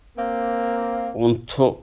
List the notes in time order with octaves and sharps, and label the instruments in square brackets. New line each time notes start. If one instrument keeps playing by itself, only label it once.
[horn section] A#3 C4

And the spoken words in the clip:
cunto